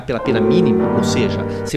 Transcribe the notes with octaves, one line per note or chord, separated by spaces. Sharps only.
C5
A2 F#3 A3 A#4
G2 D#3 G3 A#3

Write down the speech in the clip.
pela pena mínima, ou seja, se